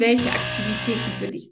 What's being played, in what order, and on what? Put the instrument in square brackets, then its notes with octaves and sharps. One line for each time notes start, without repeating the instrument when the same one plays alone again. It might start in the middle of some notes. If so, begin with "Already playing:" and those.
[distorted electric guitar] B1 F2